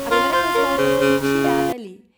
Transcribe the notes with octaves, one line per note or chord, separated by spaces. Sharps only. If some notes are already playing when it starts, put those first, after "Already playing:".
Already playing: C#4
F4 A#4
F4 C5
C#4 A#4
C#3 C5
C#3
C#3
F4